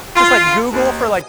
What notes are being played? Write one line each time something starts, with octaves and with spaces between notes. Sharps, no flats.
F4
D#2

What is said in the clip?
just like Google for like